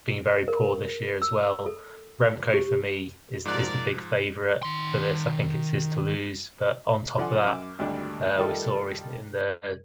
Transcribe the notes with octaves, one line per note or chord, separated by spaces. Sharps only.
A#4
E6
A4
G4
G#2 F3 A#4 D5 F#6
D#3 C6
D3 F3 D5 F#5 G#5 C6
F#2 D6
G#1 D2 G3 D4
D#3 G3 A3 F4 A4 A#4